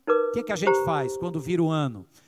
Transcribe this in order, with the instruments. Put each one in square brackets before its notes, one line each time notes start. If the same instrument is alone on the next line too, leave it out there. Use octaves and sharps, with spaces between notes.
[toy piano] D#4 A#4 B4 D6
G4 C5 A#5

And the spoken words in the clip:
que, que a gente faz quando vira o ano?